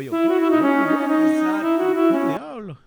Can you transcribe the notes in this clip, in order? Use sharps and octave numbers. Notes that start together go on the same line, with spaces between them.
E4
F#4
E4
D#4
C#4
D#4
C#4
D#4
E4
F#4
E4
C#4